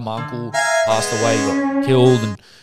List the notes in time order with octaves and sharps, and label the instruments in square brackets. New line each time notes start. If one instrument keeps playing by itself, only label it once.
[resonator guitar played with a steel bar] D3
[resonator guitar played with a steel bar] E5 [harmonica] F5 G#5 A#5
[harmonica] G#3 B3
[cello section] C#4
[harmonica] G#3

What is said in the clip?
My uncle passed away, got killed, and